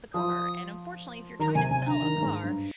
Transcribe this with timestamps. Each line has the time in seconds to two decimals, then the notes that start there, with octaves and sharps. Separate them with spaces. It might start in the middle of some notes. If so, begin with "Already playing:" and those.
0.14 F3 D#6
1.39 D#3 A#5
1.55 C3 G#5
1.71 C3 G#5
1.86 D3 A#5
2.02 D#3
2.16 G2
2.22 G#2
2.44 G2